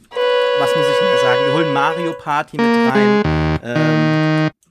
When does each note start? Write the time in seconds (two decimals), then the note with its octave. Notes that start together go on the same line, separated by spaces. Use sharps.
0.14 B4 C#5
2.59 A#3
2.95 G#3
3.24 D#2
3.75 D#3